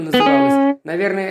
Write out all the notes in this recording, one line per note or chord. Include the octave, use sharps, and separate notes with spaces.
B3
G#4
C#4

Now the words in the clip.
называлось? Наверное,